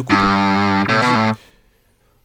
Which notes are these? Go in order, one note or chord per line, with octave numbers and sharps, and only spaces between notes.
G2
A2
B2
A2